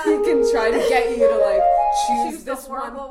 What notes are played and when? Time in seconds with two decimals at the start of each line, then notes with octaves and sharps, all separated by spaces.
0.05 G#4
0.24 A#4
0.82 C5
0.86 A#4
1.20 C#5
1.39 D#5
1.58 F5
1.77 G#5
1.96 G#5
2.09 G#5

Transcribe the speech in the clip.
if he can try to get you to like choose, Choose the this horrible one.